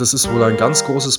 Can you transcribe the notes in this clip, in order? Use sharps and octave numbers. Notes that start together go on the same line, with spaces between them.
G3 A#4 F5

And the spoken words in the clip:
das ist wohl ein ganz großes